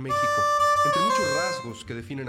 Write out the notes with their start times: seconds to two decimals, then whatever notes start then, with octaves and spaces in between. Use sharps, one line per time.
0.10 D5
0.59 D5
0.76 D5
0.93 C#5
1.10 C5